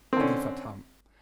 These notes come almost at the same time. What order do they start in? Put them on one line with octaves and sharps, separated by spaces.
C4 D3 C#4